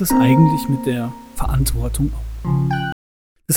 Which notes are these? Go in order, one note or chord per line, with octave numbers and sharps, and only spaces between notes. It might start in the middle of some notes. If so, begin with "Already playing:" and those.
A#3 C4 A#5
A1
C#3 F3
G5 F#6